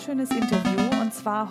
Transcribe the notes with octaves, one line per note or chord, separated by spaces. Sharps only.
C4
B3
F#3 A3
G3 B3
G3 B3
A3 C4